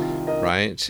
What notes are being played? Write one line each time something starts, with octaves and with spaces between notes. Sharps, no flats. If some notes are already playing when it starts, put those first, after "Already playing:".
Already playing: C2 C3 D#3 F4
A#4 D#5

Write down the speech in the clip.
Right?